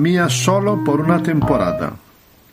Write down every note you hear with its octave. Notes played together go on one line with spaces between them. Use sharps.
B2
D#4
F3
A#1 D#5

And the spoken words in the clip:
mías solo por una temporada.